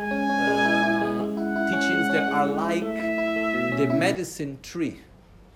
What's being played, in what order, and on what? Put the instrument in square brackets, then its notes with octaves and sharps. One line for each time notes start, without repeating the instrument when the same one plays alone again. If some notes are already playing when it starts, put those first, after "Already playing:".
Already playing: [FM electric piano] G#3 [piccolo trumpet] G#5
[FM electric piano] C#4
C#4
G#3
E4
E4
G#3
G#3
[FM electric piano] E4 [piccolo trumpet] F#5
[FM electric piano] E4
C#4
G#3
C#4
G#3
G#3
E4
[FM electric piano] A3 [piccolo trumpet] E5
[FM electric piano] E4
E4
A3
B2
C#4
E4